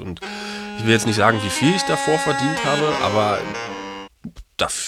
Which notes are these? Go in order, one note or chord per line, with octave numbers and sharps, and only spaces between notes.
G3
G#3
G#3
A#3
C4
D#4
C#4
A#3
G#3
D#3
C#3
C3
A#2
G#2
A#2
G2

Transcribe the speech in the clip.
Und ich will jetzt nicht sagen, wie viel ich davor verdient habe, aber da.